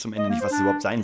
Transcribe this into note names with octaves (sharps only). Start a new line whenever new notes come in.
D#5
A#3
C5
D4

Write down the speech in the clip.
zum Ende nicht, was es überhaupt sein